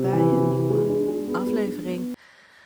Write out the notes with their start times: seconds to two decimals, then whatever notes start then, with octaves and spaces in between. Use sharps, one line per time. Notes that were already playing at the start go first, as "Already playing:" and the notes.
Already playing: C3
0.13 E3
0.32 C3
0.51 E3
0.70 G#3
0.89 D4
1.08 G#3
1.27 B3
1.47 G#3
1.66 D4
1.85 B3